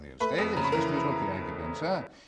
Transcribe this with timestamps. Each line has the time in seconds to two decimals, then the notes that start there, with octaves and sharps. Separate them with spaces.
0.20 A3 B4 B5
0.38 F2
0.57 C#3 A#5
0.64 B5
0.72 E3 A#4 A#5